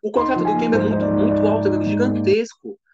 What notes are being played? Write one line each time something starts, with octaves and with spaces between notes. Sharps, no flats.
D#4 C6
F3
G#5
A#3
G#2 C5
D#4 C5
D5
G#2
D#4 D5
D#4
D#4
G#2
A#3